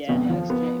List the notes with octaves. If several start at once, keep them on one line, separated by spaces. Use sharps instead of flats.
F2 B2
F3
B3